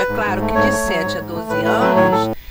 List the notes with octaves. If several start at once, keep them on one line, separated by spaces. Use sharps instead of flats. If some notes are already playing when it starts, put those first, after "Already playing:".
Already playing: B4
G#2
G#2
A3
G#2 C#5
A3
F#3
G#2
G#2
A3
A2 B4
A3 B4
F#3 B4
A2 C#5
A2 A4